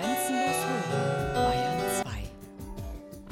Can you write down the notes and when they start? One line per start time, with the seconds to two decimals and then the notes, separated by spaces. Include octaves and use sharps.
0.02 D4 F#4
0.32 F#4
0.47 E3
0.61 G4
0.90 C#3 F#4
1.35 B3
1.79 G3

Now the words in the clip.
Grenzenlos hören, Bayern 2.